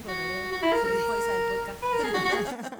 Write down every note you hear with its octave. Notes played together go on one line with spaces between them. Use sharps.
F#4
F#4
E4
A#4
A#4
B4
A#4
G#4
F#4
F#4
G#4